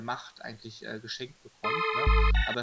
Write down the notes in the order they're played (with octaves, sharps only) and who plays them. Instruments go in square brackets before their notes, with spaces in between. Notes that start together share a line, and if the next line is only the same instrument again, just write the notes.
[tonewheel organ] A4 C6 D#6
[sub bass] G#1
[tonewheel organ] F#5 A5 A#6